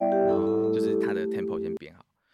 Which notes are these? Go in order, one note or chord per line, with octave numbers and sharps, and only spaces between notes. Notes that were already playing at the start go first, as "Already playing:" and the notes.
Already playing: G3 B3 E4 D5 E5 G5
G4
E4 A4
A4
A3 A4
G4
A3
A3